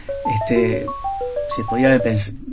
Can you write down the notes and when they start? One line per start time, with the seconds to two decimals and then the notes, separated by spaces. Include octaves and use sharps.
0.09 C#5
0.25 A5
0.41 E5
0.56 F#4
0.73 C#5
0.88 C#6
1.04 G5
1.21 B4
1.36 D5
1.51 C#6
1.68 G5
1.84 B4
2.00 D5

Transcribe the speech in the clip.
este, se podía pensar,